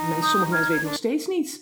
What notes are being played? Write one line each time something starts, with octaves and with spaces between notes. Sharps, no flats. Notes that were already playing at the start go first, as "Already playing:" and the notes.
Already playing: D#4
D#6 G6
D#4
F6 G#6
G#6
D4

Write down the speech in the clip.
Mensen, sommige mensen weten het nog steeds niet.